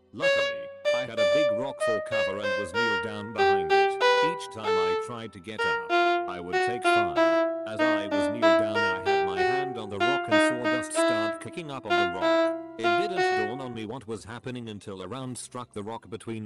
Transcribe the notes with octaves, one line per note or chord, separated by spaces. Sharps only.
C#5
D5
D5
D#5
C#5
C5
A#4
G4
G4
B4
A4
A#4
F4
F#4
F4
E4
D#4
D4
E4
A#4
G4
F#4
F4
D#4
D#4
E4
F4
E4
F4
F#4